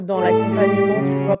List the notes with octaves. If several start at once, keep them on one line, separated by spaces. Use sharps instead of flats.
A2 G3 A4
G4
C#3 F#3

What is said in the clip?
dans l'accompagnement. Tu vois,